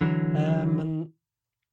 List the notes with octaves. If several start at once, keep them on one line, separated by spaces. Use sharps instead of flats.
D3 E3 F#3